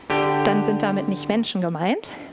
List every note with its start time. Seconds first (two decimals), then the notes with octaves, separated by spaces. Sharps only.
0.10 D3 G4